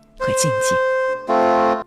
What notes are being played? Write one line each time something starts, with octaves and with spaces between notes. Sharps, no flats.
C5
A3 C4 F4